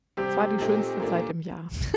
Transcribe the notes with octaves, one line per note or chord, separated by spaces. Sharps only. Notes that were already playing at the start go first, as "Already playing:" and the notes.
C3 G3 C4 G4
A#2 A3 C4 D#4
A#2 F3 A3 A#3 D4